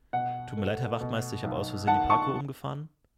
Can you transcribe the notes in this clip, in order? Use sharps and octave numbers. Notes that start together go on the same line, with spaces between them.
B2 F#5
A3
B2
B1
D#3 F#5 A5
A5 C#6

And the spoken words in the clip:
Tut mir leid, Herr Wachtmeister, ich habe aus Versehen die Parkour umgefahren.